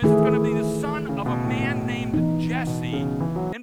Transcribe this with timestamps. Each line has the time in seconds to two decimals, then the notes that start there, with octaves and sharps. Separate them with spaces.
0.02 D#3 E3 A3 E4 G#4
1.09 C#3
1.26 B2
1.44 A2
1.62 B2
2.14 E3 B3 D#4
2.67 B2
2.93 C#3
3.20 E3
3.36 F#3